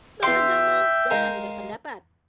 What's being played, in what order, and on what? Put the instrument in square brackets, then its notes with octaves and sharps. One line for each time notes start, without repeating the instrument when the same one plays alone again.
[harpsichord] E2 D6 [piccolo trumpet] E5 [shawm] G5 [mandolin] C6
[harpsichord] G#3 A#4 F5